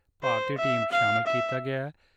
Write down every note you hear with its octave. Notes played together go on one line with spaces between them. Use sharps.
C5
E5
F5
E5